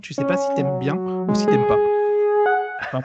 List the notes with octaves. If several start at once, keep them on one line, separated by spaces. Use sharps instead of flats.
C#4
F#3
G#3
G#4
F#5